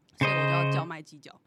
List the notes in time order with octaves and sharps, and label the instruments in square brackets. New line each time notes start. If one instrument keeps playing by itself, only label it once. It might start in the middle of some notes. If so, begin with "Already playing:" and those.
[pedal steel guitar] C#3 C5 D#5